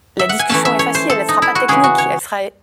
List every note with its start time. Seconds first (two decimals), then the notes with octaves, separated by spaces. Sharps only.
0.19 E5
0.29 F#5
0.39 G#5
0.49 E3 A3 C#4 A5
0.65 E5
0.79 C#5
0.95 C5
1.10 A4
1.29 D#4
1.42 E4
1.55 F#4
1.68 C#3 E3 G#3 C#4 G#4
1.84 F#4
1.98 C#5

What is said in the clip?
la discussion est facile, elle ne sera pas technique, elle sera